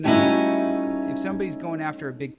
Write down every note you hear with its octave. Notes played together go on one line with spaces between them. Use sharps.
G3 A3 C#4 D#4 E4 F#4